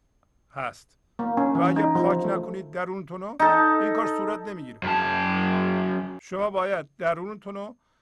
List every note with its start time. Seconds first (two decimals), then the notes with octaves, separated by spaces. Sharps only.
1.19 A#3
1.37 C#4
1.55 E3
1.76 D#4
1.95 F3
2.24 A3
3.39 D#4 A4
4.83 F#2 A5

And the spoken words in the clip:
هست. و اگر پاک نکنید درونتون رو این کار صورت نمی‌گیره. شما باید درونتون رو